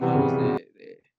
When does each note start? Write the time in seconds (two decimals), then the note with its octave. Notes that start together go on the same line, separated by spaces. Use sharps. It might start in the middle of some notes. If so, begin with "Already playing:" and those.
Already playing: C3 E3 G3 B3
0.15 C#3
0.40 B2